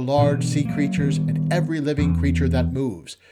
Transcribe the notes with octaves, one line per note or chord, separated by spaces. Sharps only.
G2 B2 D3 E3
F#3 A#3
D#3 G3 A3 B3
E2